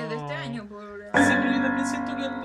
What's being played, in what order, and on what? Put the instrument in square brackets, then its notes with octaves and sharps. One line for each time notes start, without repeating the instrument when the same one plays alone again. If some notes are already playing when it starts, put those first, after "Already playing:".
[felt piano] G1 C#4 G#6 A6